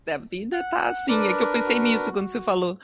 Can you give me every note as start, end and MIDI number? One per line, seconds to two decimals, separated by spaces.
0.53 1.06 78
1.09 2.09 62
1.09 2.09 70
1.09 2.09 71
1.09 1.49 74
1.66 2.50 66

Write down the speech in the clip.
A vida tá assim. É que eu pensei nisso quando você falou.